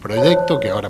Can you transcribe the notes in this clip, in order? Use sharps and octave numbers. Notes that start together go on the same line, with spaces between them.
C5 C#5 A5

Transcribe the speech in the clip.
proyecto que ahora